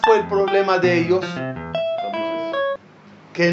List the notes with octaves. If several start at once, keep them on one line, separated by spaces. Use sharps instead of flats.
A5
F2
G4
B2
G#2
F3
C3
E2
E5
F5
E4
C#5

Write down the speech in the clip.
fue el problema de ellos? Que